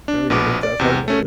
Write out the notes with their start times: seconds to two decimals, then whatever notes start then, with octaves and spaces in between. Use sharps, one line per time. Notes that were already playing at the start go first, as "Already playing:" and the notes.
0.08 D4
0.30 A#1 B2 B3 D6
0.63 D5
0.79 E2 C3
1.08 A3 C#4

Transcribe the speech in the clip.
I don't even think Josh Hartnett is.